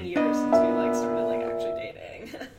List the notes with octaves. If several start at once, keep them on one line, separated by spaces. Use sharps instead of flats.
B3 D4 D#5
A#2 E5